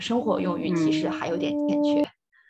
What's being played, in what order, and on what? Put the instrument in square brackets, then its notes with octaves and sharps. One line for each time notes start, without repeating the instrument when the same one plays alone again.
[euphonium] D4
D#4
D4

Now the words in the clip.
生活用语其实还有点欠缺。